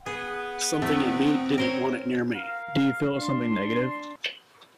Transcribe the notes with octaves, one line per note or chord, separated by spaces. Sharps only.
B3 G#4
E2 E3 A3 C4
C#4 A#4 C5 C#5
A#4 F5
D4 C6